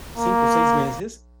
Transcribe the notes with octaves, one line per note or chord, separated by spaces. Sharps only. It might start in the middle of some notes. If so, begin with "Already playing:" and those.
A#3